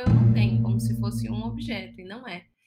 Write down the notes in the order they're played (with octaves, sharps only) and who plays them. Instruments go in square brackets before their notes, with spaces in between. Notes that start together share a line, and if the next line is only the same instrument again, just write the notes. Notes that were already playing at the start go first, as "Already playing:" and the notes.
[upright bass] A1 A#2